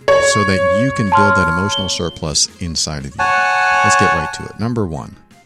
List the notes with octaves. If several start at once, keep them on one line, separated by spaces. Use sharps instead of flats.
C#5
A5 C6 F6
G7
C#5 F#5 G#5 A5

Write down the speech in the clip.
so that you can build that emotional surplus inside of you. Let's get right to it. Number one,